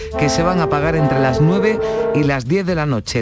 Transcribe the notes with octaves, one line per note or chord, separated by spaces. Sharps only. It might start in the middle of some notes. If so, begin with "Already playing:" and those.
Already playing: A4
A3 C4
A#2 G4
A3 C4
C3 A4
A#4
D#3 A3 A4
A4
A#4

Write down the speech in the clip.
que se van a pagar entre las 9 y las 10 de la noche.